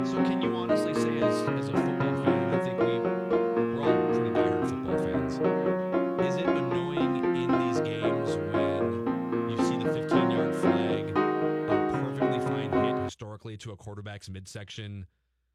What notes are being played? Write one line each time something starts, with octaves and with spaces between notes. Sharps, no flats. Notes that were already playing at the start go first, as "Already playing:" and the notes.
Already playing: C3 F#3 C4
F#3 C4
A#2
G#3 D#4
A#2
G#3 D#4
C#3
F#3 C4 F4
C#3
F#3 C4 F4
F#3
A#3 F4
F#3
A#3 F4
A#2
F3 A#3 D#4 F#4
A#2
F3 A#3 D#4 F#4
C3
D#3 F#3
C3
D#3 F#3
F#3
C#4 F4
F#3
C#4 F4
F3
C4 F4
F3
C4 F4
D#3
G#3 C#4 F4
D#3
G#3 C#4 F4
A#2
F3 C4
A#2
F3 C4
D#3
F#3 C4 F4
D#3
F#3 C4 F4
D#3
G#3 D#4 F#4
D#3
G#3 D#4 F#4
C#3
G#3 C4 F#4
C#3
G#3 C4 F#4